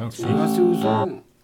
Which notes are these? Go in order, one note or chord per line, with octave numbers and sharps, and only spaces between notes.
A1
C#2 A2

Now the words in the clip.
hace uso,